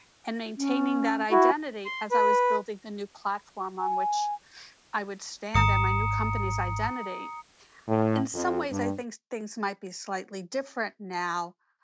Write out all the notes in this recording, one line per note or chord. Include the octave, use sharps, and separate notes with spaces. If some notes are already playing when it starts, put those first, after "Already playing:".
C#4
E4 F#4
C6
B4
G#5
G#1 A#5 D#6 C#7
A2
F2
G2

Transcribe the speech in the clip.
and maintaining that identity as I was building the new platform on which I would stand and my new company's identity in some ways, I think things might be slightly different now